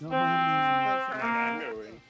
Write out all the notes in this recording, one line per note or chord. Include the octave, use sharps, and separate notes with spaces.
C4
A#3